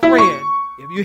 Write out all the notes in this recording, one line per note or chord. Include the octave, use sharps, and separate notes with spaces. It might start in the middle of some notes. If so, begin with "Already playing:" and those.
E4
C#6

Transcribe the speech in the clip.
friend, if you're